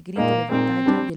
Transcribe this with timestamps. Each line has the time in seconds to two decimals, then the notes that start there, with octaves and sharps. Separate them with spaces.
0.16 A#2 G#3 A#3 D#4 A#4
0.51 A#2 G#3 C4 D#4 A#4
0.86 G3 D4